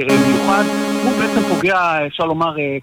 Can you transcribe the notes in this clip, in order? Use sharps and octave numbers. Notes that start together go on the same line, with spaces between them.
G#3 C#4